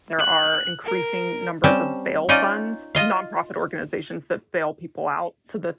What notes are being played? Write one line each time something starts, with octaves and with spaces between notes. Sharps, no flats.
F#6
A#4
G3 C4 C#4 A5
C#4 D#4 F4 D5 D#5
F4 D#5 F5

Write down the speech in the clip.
there are increasing numbers of bail funds, nonprofit organizations that bail people out so that